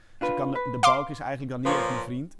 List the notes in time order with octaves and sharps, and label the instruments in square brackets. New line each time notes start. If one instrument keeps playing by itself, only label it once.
[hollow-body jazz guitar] D4 F4 B4
B4
[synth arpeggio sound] F5 C6 D6
[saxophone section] A#2 F3 [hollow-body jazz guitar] B4 C#5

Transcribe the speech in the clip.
Dus ik kan de, de balk is eigenlijk dan niet echt mijn vriend.